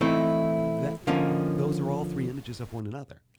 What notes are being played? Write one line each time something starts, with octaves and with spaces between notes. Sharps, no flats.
E3 A3 C4 D#4 E4
D3 F3 A#3 C#4 D#4